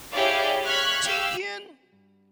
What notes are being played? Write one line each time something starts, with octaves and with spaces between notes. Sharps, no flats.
E4 G4 G#4 C#5 D5 F5
C#6 F6 F#6 G#6 B6
G4 F5 E6